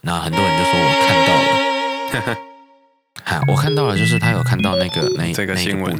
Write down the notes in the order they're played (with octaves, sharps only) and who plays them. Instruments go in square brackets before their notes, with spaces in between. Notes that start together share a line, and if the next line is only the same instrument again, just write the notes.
[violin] C#4 A#4
[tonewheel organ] C#3
G#4
E3
E3
B2
G#3
C#5
A5
F#4